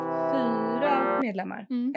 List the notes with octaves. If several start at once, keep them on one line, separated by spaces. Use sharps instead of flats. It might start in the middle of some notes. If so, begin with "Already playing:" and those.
Already playing: C3 E3
A#2 F3 G3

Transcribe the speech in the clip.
Fyra medlemmar Mm.